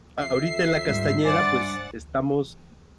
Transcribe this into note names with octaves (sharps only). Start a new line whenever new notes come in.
F2 E5 C7
G#2 G3
G2 C5 D5 F#5 G#5 A6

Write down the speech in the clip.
ahorita en la Castañeda pues estamos